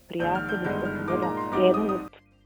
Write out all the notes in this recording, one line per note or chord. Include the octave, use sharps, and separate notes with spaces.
A#1 G#2 D#3 G6
F6
G6
G1 G2 D#3 G#3 D#4 G6
F6
A#2 G#3 D#4 D6
A#5
C6
A#1 G#2 G3 C4 D#4 D6
D#6
D#6